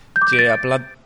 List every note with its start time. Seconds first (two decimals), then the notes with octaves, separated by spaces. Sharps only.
0.16 G6
0.22 D6
0.27 G6
0.33 D7
0.39 A6